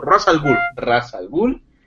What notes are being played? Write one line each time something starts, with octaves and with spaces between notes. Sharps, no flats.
F5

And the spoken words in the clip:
Ra's al Ghul, Ra's al Ghul,